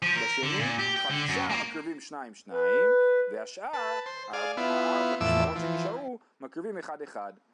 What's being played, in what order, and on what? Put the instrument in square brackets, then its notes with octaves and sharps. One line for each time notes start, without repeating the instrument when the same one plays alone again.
[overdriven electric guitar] F3
A#4
D3
A#2
G4
G5
D3
F#2
A#3
[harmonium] B4
[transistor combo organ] B4 A5
C5
G#4 D5 F5
B3 E4 F4
E2 A2 F3 E5 D6 E6
E3 F3